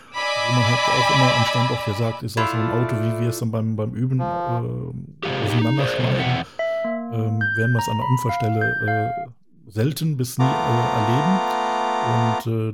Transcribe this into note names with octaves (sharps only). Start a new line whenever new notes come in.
D5 D#5 G#5 B5 D6 E6
A3 D4 E4 F4
F3
C3 E3 G#3 F4 G4
D#4 G4
D#4
G#4 C5 D5
C#3 F3 G#3 A3 C5
E2 C4 E5 F#5
E5
A#3
G6
A#5
B5
F5
G6
F5
A3 B3 F4 A#5 D6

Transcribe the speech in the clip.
wo man halt auch immer am Standort ja sagt, ist das so ein Auto, wie wir es dann beim, beim Üben äh, auseinanderschneiden, ähm, werden wir es an der Unfallstelle äh, selten bis nie äh, erleben. Und äh,